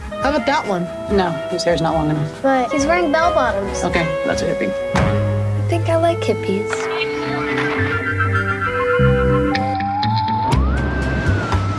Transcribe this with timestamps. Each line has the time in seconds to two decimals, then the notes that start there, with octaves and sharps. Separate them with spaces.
0.11 A2 D#5
0.38 F5
0.51 E3 G3
0.64 E5
0.89 A2
1.29 E3 G3
1.67 G2
2.07 E3 G3
2.45 G2 D#5
2.71 C#5
2.83 E3 G3
2.97 C5
3.22 E2 D#5
3.61 B2 F#3
3.74 C#5
3.93 C5
4.00 E2 C#5
4.39 B2 F#3
4.78 B2
5.17 F#3
5.56 B2 C5
5.71 A4
5.82 A#4
5.95 F#3
6.08 A4
6.33 E2
6.73 C3 D#3
7.11 E2
7.50 C3 D#3
7.89 B2 A#4
8.28 G3
8.66 B2 B4
9.05 G3
9.45 G2 C5